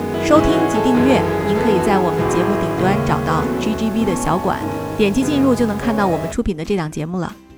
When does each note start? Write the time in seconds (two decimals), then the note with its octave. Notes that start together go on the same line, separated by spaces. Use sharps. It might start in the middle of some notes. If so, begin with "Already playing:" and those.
Already playing: F#2 D#3 G#3 B3
0.14 E4
0.34 G#2 E3 G#3 C#4 E4
0.49 F#4
0.54 G#4
0.74 A4
0.94 G#1 F#2 E3 G#4
1.10 A4
1.25 G#4
1.40 G#4
1.55 F#2 E3 B3 A4
1.78 F#4
1.86 G#4
2.17 A1 A2 F#3
2.78 D#2 C#3 G#3 C#4
3.29 B4
3.39 E2 B2 F#3 A3 C#4 A4
3.99 E2 B2 A3 C#4
4.60 G#1 G#2 D#3 A3 C#4
5.21 F#2 C#3 G#3 B3
5.82 F#1 E2 C#3 C#5
5.97 D#5
6.13 E5